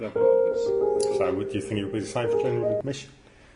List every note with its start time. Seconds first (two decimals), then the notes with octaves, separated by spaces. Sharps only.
0.15 A#4
0.21 C5
0.51 A#4
0.66 G4
0.81 G#4
0.96 G#4
1.11 G4
2.24 A#4
2.33 G#4
2.62 D#5